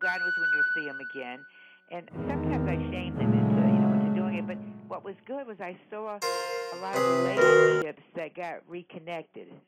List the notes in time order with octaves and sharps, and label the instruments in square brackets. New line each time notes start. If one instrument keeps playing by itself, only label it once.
[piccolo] F#6
[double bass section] G#1 E2 D#3
G#1 A#2 C#3 F#3 G#3 A3
[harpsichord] F4 A#4 C5
[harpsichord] C3 G#4 [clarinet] B4
[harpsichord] D#2 G#3 [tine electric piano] F#4 B4 [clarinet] A#4